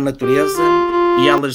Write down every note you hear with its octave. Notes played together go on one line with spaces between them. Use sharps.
G4
F4
F4